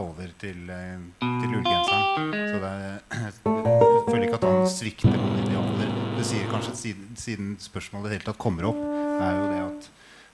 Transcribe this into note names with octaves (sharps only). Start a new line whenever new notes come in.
B2
F4
G4
D#3
G#3
A3
A#2
A#4
A#3
F#3
A2 C3 G3 B3
D4